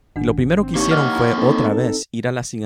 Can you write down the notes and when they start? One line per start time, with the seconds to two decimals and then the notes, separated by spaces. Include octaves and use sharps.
0.16 G#1 D4 F#5
0.63 C4
0.75 A#3 D#4 G4 C#5
0.91 D#5 F#5 D6 F6
1.12 E4 G#5 A#5
1.38 C4 D#4 A4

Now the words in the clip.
y lo primero que hicieron fue otra vez ir a la,